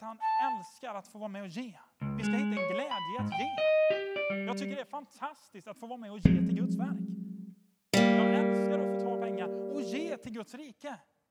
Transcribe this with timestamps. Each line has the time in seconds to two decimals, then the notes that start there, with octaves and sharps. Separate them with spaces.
0.21 A5
2.02 C#2
2.23 G#3
2.57 C#5
2.91 B5
3.19 G#2
3.32 G5
3.58 D#5
3.90 G4
4.16 D5
4.30 G3
6.25 F3 F#3 G#3 C4
7.93 G3 A#3